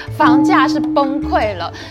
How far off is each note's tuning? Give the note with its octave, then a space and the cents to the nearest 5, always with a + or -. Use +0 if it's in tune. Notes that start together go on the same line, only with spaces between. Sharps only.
D#4 -15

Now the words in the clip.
房价是崩溃了。